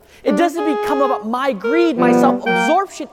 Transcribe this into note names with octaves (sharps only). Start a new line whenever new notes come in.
D4
G#4
A#4
B2 F3 G3 B3
A#3 G5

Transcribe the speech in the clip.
It doesn't become about my greed, my self absorption